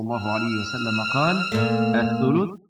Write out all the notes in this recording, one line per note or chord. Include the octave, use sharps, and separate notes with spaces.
E6 F6
A#2 A3